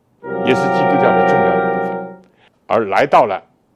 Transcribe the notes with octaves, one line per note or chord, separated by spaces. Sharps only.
C2 F3 F#3 G4 A#4